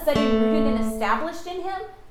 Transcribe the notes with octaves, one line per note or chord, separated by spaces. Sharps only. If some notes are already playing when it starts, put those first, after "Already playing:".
A3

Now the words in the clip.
a sudden rooted and established in Him?